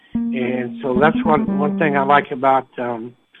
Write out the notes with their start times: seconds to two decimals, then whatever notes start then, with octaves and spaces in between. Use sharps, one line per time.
0.15 A#3
0.96 G#3
1.03 A3
1.14 B3
1.25 A3
1.37 A3
1.48 G3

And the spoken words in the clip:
And so that's one one thing I like about um,